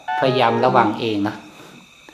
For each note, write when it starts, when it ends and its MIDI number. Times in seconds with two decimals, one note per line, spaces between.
0.08 0.23 78
0.08 0.23 81
0.25 0.41 68
0.25 0.41 75
0.49 0.66 68
0.49 0.66 70
0.68 0.85 55
0.68 0.85 65